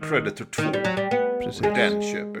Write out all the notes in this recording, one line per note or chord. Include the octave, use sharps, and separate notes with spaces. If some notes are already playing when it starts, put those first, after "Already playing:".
Already playing: D#3
D#3
G3
F#3
G3
B3
G#3